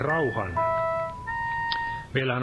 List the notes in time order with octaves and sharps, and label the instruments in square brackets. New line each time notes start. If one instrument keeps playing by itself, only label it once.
[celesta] A6
[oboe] E5 [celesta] B5
[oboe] A#5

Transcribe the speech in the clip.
rauhan. Meillähän